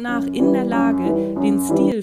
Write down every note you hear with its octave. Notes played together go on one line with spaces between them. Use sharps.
F#2
E3 G3
F#2
E3 G3
F#2
E3 G3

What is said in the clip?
nach in der Lage, den Stil,